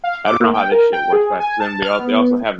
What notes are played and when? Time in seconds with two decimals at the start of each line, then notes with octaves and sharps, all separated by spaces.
0.04 F5
0.26 D6
0.40 A#3
0.54 G5
0.72 A#4
0.93 G5
1.13 G#4
1.40 G#5
1.60 A5
1.85 F6
1.99 B3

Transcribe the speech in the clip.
I don't know how this shit works out because then they al- they also have